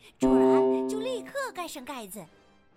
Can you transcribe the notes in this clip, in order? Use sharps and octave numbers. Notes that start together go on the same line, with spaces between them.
C3